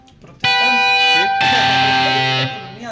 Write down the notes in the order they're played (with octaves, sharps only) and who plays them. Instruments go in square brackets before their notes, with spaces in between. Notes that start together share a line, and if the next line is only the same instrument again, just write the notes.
[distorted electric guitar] B4 [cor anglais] G5
[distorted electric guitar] C3 A5